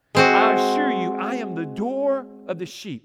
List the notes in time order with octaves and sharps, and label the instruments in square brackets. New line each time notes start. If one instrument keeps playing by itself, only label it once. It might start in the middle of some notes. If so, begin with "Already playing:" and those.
[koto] G#3 C4 F#4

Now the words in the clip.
I assure you, I am the door of the sheep.